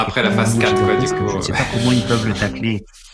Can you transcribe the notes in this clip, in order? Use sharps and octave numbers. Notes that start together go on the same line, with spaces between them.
A2 G3
A1
F#4
A2
D#3
F#1
F#1
G3
C4
G3
C4